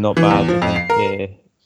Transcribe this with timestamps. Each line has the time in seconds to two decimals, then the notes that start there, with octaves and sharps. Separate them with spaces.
0.17 E3
0.31 E2
0.48 F3
0.62 F2
0.76 C7
0.90 A#4